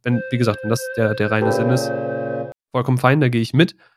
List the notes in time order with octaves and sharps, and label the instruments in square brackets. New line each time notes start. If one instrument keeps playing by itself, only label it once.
[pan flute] C5
[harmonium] A#2 C#3 [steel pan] G4 A4 B4